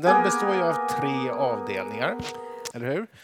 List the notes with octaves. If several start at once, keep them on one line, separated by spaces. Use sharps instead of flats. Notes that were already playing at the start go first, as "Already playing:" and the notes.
A#3 B3 G#4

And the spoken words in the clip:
Den består ju av tre avdelningar, eller hur?